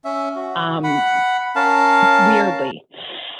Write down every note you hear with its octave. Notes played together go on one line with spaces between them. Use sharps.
C#4 E5
F#4
F#5 B5
C#4 A#4 F5 A5